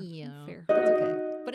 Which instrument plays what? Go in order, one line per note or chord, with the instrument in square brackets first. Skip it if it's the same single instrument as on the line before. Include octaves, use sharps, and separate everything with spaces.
[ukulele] D#4 F#4 D#5